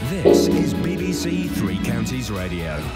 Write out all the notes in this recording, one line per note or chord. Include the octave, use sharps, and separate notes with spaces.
F3 G3 G#3 A#3 C#4 D4